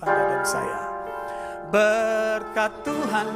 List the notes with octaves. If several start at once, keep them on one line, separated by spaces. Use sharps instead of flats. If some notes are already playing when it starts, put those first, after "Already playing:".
G3 G#3 F4 G4